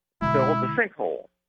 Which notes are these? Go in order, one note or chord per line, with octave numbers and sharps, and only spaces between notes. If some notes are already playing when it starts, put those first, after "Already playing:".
B2 D3 G#3 E4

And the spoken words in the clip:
filled the sinkhole.